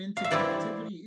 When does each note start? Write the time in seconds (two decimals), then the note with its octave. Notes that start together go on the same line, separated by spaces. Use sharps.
0.17 F5
0.24 E5
0.31 E3 G3 C4 E4 D5